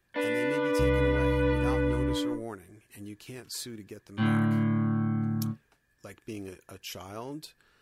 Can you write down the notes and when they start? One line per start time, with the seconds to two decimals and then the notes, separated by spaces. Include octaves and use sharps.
0.16 D4 B4
0.79 C2
4.18 A2 D3